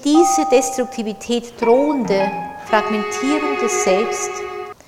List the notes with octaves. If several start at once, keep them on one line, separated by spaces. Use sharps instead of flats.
G5 D#6
A#4
F2
G#5
F#4 G#4